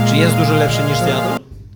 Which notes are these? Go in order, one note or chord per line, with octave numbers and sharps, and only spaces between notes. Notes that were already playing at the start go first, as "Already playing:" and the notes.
Already playing: A#2 G#3 F5
G#3
G#3
G#3
F3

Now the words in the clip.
Czy jest dużo lepszy niż Seattle?